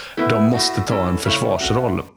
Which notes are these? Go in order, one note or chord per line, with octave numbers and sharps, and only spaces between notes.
B2 A3 E4 B4
A2 A3 F#4
E3 C#4 A4
C#3 A3 C#4 E4 C#5
A3 C#4 F#4